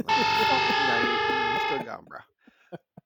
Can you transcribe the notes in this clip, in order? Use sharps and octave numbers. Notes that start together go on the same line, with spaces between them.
G#4 A4